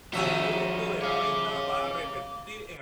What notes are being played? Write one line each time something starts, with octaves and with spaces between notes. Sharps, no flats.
D#3 F3 G3 G#3 C#4 F#4 G#4 E5
C#5 F5 D6